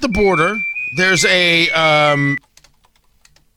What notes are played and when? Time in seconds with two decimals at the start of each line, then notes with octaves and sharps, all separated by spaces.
0.12 D7
0.23 C#7
0.33 D7
0.54 D7
0.75 D#7
0.96 D7
1.17 C7
1.39 D7
1.59 C#7
1.81 C#7
2.08 B6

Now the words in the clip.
the border, there's a um,